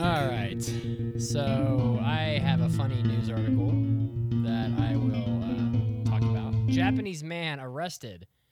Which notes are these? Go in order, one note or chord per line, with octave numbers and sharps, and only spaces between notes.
A#2 F3
A#2
A#2
A#2
A#2
A#2
A#2
A#2
A#2
A#2 A3
D4
A#2
C#4
A#2 A#3
A2 A3
A2
A2
F3
A2 E3
A2
A2
A2
A2
A2
A2
C4
A2
D4
A2 C#4
A#2
A#2
A#2
A#2
A#2
A#2
A#2 D4
C#4
A#2
C4
A#2 A#3
A#2
A#2
B3
A#2
A2 B3
A2
A2
A2
A2
A2
A2 C4
A2